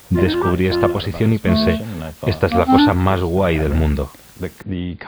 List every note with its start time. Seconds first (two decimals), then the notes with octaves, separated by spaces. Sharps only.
0.15 F4
0.26 D#4
0.34 F4
0.42 G4
0.67 F4
1.46 A3
2.51 A#3
2.68 C4
2.78 D4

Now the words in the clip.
Descubrí esta posición y pensé, esta es la cosa más guay del mundo.